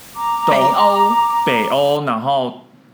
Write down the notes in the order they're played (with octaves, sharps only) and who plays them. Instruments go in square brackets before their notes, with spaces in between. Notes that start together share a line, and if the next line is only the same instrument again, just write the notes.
[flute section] A#5 D6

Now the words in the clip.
北欧。北欧，然后